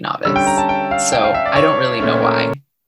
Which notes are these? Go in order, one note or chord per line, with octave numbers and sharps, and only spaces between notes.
D3 G3 C#4 E6
G5
A#5
A5
G5
F5
G5
F5
E5
D5
C#5
A#2 A3 C#4
A#4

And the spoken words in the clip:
novice. So I don't really know why.